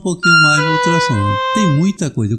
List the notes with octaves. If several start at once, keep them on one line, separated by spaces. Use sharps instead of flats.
F6
B4
C5